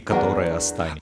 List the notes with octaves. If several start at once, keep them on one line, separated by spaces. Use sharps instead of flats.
E2 F#3 B3 D4 F#4 G#4 A#4